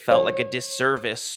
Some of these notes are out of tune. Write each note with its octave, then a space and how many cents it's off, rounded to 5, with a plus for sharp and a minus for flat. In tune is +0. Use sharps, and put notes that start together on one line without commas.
C#5 -40